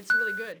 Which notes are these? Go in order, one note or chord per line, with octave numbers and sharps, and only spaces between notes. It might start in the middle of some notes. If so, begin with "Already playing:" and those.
F#6